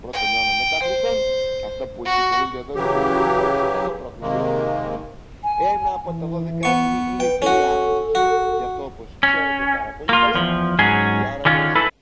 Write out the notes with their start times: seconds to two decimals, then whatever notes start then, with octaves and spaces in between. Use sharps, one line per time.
0.13 G5
0.82 C5
2.05 F#4
2.75 C#3 E3 F#3 G4
4.21 C3 D#3 G#3 A#3
5.44 G#5
6.05 E3
6.63 B3 C#6
7.20 B4 G5
7.42 C#4 F#4 A4
8.15 F#4
9.23 C#4
10.09 A#3 F4
10.34 E2 F3
10.79 G#2 F#3 C#4 G#4
11.45 D3 D#3 C#4 F4
11.75 E4 A4 B4